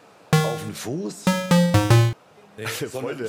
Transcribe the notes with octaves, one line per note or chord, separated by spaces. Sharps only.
D#3
F#3
F3
G#2
A#2